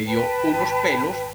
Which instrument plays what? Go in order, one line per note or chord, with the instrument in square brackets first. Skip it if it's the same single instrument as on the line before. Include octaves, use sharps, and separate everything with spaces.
[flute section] B4 G5 A5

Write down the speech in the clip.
dio unos pelos